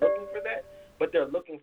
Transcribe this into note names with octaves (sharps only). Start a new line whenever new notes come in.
G4 D5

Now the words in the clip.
looking for that, but they're looking